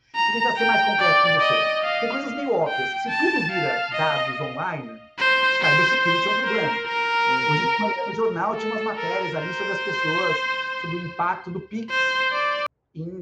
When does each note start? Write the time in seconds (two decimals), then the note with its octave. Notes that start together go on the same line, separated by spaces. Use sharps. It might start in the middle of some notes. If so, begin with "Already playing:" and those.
0.16 A#5
0.58 G5
1.00 D5
1.41 D#5
1.84 F5
2.68 G5
3.09 A5
3.51 F5
3.93 D#5
5.19 C5
5.61 C5
6.03 C5
6.45 A#4
6.87 A#4
8.55 A4
8.97 A#4
9.39 C5
11.90 C5
12.32 D5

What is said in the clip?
Deixa eu tentar ser mais concreto com você. Tem coisas meio óbvias. Se tudo vira dados online, cybersecurity é um problema. Uhum. Hoje de manhã no jornal tinha umas matérias ali sobre as pessoas, sobre o impacto do Pix em